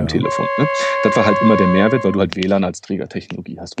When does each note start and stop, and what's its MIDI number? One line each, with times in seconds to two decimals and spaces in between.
0.24 2.15 73
0.24 2.15 84